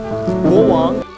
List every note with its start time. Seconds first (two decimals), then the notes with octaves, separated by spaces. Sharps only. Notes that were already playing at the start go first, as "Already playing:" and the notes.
Already playing: A3
0.11 A2
0.27 F#3
0.44 C3 D#3
0.55 E3
0.61 A2 C4
0.78 B3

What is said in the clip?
国王